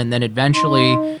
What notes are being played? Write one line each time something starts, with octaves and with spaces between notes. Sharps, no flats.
D#4 C6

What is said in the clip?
And then eventually